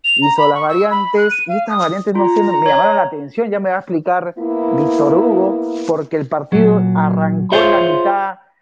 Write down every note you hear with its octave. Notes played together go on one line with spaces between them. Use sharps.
F7
A#5
B5
C#6
E6
B5
F#6
D#7
F5
D#6
F4 A#5
C#5
A#3 B3 E4
A#2 F#3
F4 G#4 C5 C#5 E5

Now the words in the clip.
Hizo las variantes y estas variantes no siendo, me llamaron la atención, ya me va a explicar Víctor Hugo, porque el partido arrancó en la mitad,